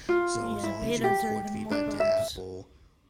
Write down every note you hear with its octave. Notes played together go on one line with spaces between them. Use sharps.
F4
E4
G4
D4
E5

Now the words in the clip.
So as long as you report feedback to. Apple,